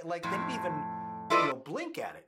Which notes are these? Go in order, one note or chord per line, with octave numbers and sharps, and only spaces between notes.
F2 A2
E4 F4 A4 B4 D5 D#5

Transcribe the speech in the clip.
Like they didn't even, you know, blink at it.